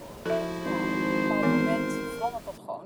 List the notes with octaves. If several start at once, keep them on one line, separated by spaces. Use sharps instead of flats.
F3 E4 F#4 A4 E5
G#1 C5
E3 B3 A#4